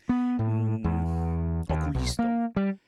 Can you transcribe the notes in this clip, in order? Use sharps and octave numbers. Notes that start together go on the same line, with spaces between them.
B3
A2
E2
D#2
B1
A#3
G3